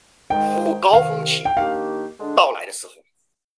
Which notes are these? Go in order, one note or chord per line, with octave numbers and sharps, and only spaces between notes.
G#2 D#3 G#3 D#4 G5
C2 C3 D#3 F5
G5
D#2 D#3 A#3 D4 G4 F5
D3 G#3 D4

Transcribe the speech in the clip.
服务高峰期到来的时候，